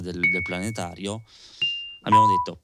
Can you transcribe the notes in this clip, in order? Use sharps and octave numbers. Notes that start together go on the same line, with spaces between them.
C#7
F7
B5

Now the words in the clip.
del, del, planetario abbiamo detto